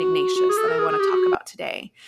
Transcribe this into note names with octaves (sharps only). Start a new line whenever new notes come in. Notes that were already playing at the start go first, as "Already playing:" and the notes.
Already playing: F#4
F#4
G#4
A4
A#4
G#4
G#4
G4
F#4